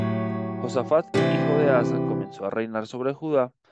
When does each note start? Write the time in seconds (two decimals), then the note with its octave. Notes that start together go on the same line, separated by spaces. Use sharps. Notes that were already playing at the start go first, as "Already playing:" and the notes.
Already playing: A2 F#3 G4
1.14 D2 C3 E3 G4